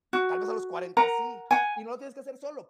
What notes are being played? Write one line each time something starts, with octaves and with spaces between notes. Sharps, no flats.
F#4
A#4 F#5 A#5
F#5 G#5